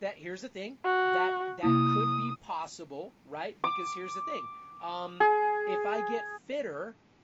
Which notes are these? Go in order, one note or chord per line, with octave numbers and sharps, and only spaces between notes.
F#4
C3 A#3 E4 D#6
D6
G#4